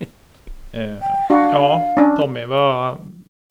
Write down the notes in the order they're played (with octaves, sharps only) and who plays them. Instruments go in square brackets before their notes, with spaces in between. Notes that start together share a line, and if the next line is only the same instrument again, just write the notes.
[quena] G5
[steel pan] D4 F#4 [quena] F5
[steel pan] C#4 D4